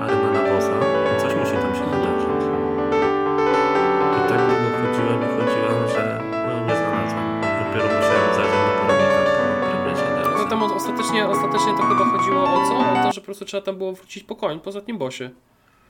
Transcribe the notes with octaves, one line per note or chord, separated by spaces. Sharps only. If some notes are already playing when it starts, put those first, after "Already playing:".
Already playing: C#4
G2 G4
C#4 E5
D5
A3
E3 C#5
B4
G2 C#5
C#4
E2 B4
D4
G4
A3
D3
E2
D4
A4
D3 G4
D3
A4
B4
C#4 A4
F#3 G4
D3
F#4
D3
G4
B2 A4
B2
B4
C#4
A3 D5
B4
B2 C#5
B2 C#5
D5
A2 E5
E4
E5
A3
E3 D5
A2
E4
G2 E5
G2
D5
A3 E5
D5
B4
F#3 C#5
G2 A4
B4
G2
C#3 C#5
D5
C#5
D4
D5
B3
F#3 C#5
C#3
D5
D4
D6
C#3 C#6
E4 B5
B3
C#6
E3 B5
C#3 C#6
E4 B5
B2 C#6
D6
C#6
B2
C#6
C#4
A5
G3 B5
B2 A5
F#5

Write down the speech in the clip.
arena na bossa i coś musi tam się mhm. wydarzyć. I tak długo chodziłem i chodziłem, że no nie znalazłem. Dopiero musiałem zajrzeć do poradnika po premierze DLC. No to tam ostatecznie, ostatecznie to chyba chodziło o co? O to, że po prostu trzeba tam było wrócić po koń po ostatnim bossie.